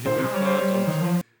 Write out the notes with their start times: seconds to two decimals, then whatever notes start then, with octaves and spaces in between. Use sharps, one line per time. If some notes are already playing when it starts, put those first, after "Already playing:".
0.06 A#2 C5
0.15 C3
0.24 G#3
0.33 G3 C#5
0.45 C5
0.56 C#5
0.87 D#3
1.01 F3